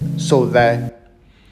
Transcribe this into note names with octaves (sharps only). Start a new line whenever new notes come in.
C#3 E3 G#3 C#4
B2 A#3 C#4